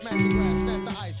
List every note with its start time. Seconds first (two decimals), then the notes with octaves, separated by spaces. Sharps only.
0.11 A#2 F3 G3 D#4 F#4 C#7